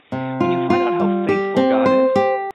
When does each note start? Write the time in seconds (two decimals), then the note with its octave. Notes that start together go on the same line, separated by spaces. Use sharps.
0.12 C3
0.40 F4
0.70 F4
1.00 G3
1.29 G4
1.56 C4
1.86 C5
2.16 G4